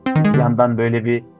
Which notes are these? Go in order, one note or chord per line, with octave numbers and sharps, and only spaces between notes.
C4
D#3
G#3
D3